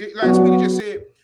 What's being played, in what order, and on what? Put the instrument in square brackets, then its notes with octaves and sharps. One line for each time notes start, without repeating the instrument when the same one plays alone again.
[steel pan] F#3 B3 F#4